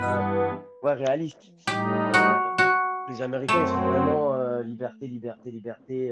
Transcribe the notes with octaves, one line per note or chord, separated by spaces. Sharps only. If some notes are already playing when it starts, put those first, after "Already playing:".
Already playing: G2 E3 B3 B4
A2 G3 D#4 G4
F#4
F#4
F#2 F#3 A3 C4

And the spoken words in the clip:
euh, ouais, réalistes. Euh, Mm. les Américains, ils sont vraiment euh, liberté, liberté, liberté.